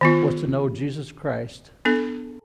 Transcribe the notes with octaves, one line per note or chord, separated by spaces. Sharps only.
D#3 B3 F4
B3 D4 A4